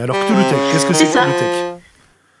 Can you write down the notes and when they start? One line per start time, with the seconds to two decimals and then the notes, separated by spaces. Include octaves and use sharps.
0.13 G3
0.33 C3
0.52 C#3
0.93 D#3
1.12 F3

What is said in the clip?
Alors, Cthulhu Tech, qu'est-ce que c'est. Cthulhu Tech?